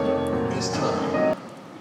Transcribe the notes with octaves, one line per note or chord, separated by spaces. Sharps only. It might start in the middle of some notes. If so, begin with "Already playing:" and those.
Already playing: F2 C3 D#3 A3 C#5
A#2 F#3 C4
F#2 D#3 A3
C3 D#3 F#3 D#5